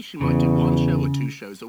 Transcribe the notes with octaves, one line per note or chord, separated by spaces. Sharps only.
E2 C#3